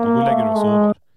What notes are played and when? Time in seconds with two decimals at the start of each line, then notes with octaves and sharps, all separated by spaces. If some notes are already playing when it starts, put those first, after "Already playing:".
Already playing: A#3
0.24 A3
0.55 G#3